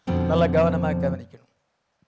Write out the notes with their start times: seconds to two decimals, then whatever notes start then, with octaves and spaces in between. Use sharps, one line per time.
0.07 F2 B2 D3 F3 C4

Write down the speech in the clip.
நல்லா கவனமாக கவனிக்கணும்.